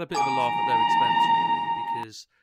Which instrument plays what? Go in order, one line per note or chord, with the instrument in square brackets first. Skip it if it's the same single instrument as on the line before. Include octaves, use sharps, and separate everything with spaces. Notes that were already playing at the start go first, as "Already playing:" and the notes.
[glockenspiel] G#5 D6 D7 [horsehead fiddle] A#5